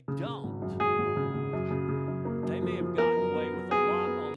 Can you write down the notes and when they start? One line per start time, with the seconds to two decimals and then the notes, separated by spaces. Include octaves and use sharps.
0.08 C#3
0.26 C#3
0.44 G#1
0.62 F#2
0.80 G#1 G#4
0.99 G#1
1.17 C#3
1.35 C#3
1.53 F#2
1.71 C#3
1.88 C#3
2.08 F#2
2.25 A#3
2.43 F#2
2.62 F3
2.81 F3
2.98 B3 A#4
3.17 F#2
3.34 B3
3.53 F#3
3.71 B3 G#4
3.88 F#2
4.06 B3